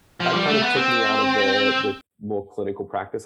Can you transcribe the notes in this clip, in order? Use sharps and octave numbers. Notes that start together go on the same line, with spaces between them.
F3
G3
A3
B3
C4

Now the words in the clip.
that kind of took me out of the, the more clinical practice.